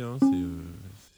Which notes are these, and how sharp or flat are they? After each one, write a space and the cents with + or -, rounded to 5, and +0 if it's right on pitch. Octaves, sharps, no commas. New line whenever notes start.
C#4 -35